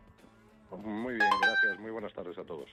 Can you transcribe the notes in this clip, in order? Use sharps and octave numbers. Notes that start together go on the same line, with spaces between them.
G#5
C6
G5